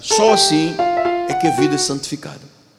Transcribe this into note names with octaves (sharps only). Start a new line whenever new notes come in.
A4 A5
G4 G5
F4 F5
E5
F4 F5
F#5
G5
F#4 F#5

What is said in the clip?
Só assim é que a vida é santificada.